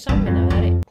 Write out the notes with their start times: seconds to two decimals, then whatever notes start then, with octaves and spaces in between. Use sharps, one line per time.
0.09 G2
0.26 F2
0.50 F2